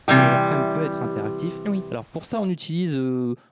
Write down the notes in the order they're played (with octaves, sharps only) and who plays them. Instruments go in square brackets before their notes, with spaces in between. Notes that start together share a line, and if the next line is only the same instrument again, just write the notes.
[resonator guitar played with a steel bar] C3 E3 G3 G4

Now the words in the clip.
le wireframe peut être interactif. Oui. Alors pour ça, on utilise, euh,